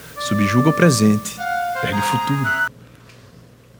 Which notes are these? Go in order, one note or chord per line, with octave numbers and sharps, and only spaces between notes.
D5
F5 F#5
C5 F5
G#4 A#5
E5 F#6